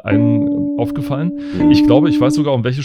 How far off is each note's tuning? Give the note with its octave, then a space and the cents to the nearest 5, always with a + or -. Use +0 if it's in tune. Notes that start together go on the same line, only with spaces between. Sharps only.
D4 -35
D4 +25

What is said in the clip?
ein, aufgefallen. Mhm. Ich glaube, ich weiß sogar, um welches